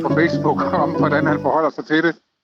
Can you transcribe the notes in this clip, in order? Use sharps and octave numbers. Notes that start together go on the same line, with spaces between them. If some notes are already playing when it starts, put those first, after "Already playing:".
Already playing: E3
G1 C#5
D5
G1
F#2
C#5
E3 C#5
B4
G1
C#5
G1
B4